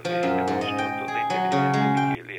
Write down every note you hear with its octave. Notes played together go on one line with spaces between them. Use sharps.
F3
F#2
G#2
D#5
G5
G#4
F#3
C#3
G#3
G5